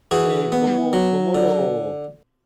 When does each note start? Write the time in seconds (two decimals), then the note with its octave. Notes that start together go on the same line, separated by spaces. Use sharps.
0.11 E3 F#4 G#4
0.52 B3
0.93 F#3
1.35 D3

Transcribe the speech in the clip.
eh, ¿cómo, mm. ¿cómo, lo